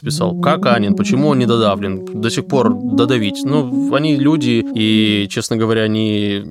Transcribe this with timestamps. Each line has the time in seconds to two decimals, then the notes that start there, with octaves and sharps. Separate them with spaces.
0.02 D3
0.18 F3
0.35 F3
0.52 F#3
0.61 G#3
0.70 F#3
0.80 G#3
0.89 F#3
0.99 G#3
1.09 F#3
1.19 G#3
1.28 F#3
1.38 G#3
1.47 F#3
1.56 G#3
1.66 F#3
1.75 G#3
1.85 F#3
2.46 F#3
2.53 G#3
2.63 A3
2.66 B3
2.80 B3
2.92 C#4
3.05 D4
3.21 C#4
3.38 C#4
3.54 B3
3.72 C#4
3.89 D4
4.57 C#4
4.72 B3
4.90 A3
5.01 G#3
5.07 F#3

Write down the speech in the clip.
писал. Как Анин? Почему он не додавлен? До сих пор додавить. Ну, они люди, и, честно говоря, они...